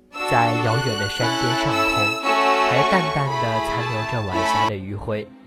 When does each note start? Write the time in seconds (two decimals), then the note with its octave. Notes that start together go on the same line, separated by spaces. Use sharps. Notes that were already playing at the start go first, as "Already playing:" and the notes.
0.15 D4 F#4 A4 E6
0.66 F#6
1.19 C#4 E4 A4
1.71 E6
2.23 A3 C#4 F#4 E6
2.75 C#6
3.27 A3 E4 G#4 B5
3.79 A5
4.31 A3 C#4 E4 B5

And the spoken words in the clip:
在遥远的山巅上空。还淡淡的残留着晚霞的余晖，